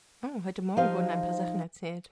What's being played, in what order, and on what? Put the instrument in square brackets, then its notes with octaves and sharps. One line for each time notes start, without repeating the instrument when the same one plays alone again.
[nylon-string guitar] F3 D#4 G4 C5 F5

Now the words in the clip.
Oh, heute Morgen wurden ein paar Sachen erzählt.